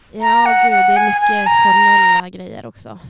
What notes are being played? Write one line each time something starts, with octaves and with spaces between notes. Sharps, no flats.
A#5
F#5
F#5
G#5
G#5
A#5